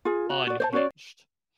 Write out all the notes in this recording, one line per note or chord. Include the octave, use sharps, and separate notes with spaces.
F4 G#4
F#4
F#4 D5
C5 D5 A5
C#4 F#4 C#5 D5